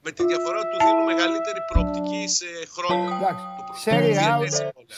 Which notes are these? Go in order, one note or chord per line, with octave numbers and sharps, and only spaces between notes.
F4 E5
E4 A5
F#3 D4
F#3 F4 C#5 F5 A5 B6
G5 D#6
D3 F3 D4 C#5 F7 G7
A4 C5 D5 E5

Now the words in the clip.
με τη διαφορά ότι του δίνουν μεγαλύτερη προοπτική σε χρόνια. Εντάξει. Του προτείνουν Σέρια διετές συμβόλαια.